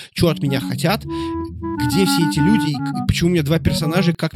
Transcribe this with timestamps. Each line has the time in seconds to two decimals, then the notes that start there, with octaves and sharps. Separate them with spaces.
0.18 F#3
0.33 D4
0.46 F#3 C#4
0.61 F#3 C#4
0.76 C#3
0.90 D2
1.05 E1 E4
1.19 E1
1.34 E2
1.48 E2
1.62 G3 E4
1.77 E2 D4
1.91 G3 C#4
2.05 G3 C#4
2.20 G3 D4
2.35 E2 D4
2.50 D3
2.64 D3
2.74 B3
2.78 D3 C#4
2.93 G3 B3
3.07 C#3
3.22 E1
3.36 E1
3.51 C#3
3.65 F#3 A#3
3.80 D3 E3
3.94 D3